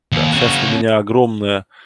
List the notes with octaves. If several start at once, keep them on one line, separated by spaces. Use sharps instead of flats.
D#2
C#3 F#4